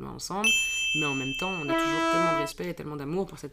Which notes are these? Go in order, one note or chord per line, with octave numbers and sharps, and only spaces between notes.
E7 G7
E4